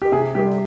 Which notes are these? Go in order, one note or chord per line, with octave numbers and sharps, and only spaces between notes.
G4
C3 G#4
G3 G4